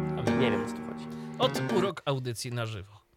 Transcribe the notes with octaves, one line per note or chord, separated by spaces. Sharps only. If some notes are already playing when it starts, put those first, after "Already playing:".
Already playing: D#2 D#3 F#3
A#2
C#3
C3
A#2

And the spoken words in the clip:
Widzisz. Nie wiem, o co tu chodzi. Od urok audycji na żywo.